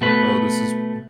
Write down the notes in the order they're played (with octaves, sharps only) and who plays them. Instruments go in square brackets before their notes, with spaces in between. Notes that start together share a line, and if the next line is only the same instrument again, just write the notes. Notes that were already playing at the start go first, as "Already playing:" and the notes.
[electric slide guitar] B2 A3 B4